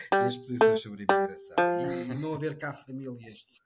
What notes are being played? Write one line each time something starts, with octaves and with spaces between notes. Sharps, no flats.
G3
A3
G3
F3